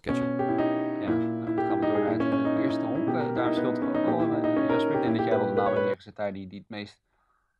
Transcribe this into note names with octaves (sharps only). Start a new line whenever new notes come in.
B2 C#4
G4
E4
D#4
A#2 E4
E4
G4
E4
D#4
G#4
A#2 E4
C#4
C#4
D#4
E4
D#4
E4
B2 G4
A#4
E4
D#4
B3
C#4
D#4
A#2 G4
E4
D#4
D#4
C#4
A#4
G4
A#2 E4
G4
B4
B4
C#5
B4